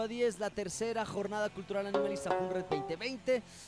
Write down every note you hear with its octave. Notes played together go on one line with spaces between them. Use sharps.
C#3
F#3
G4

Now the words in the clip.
a 10, la tercera jornada cultural animalista FUNRED 2020.